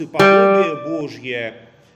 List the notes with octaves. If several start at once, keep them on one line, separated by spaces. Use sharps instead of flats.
G3